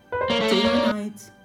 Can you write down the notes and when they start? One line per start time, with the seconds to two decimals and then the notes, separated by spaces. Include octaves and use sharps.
0.12 B4
0.21 C5
0.30 A#3 C#5
0.41 A3
0.51 A#3
0.64 C#5
0.74 D5